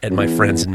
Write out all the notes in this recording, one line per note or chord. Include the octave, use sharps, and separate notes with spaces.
F#2
E2